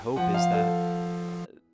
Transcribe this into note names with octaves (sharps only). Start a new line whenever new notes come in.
F3 F#5
F5
A4